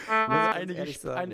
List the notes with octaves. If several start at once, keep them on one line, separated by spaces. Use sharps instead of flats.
A3
A3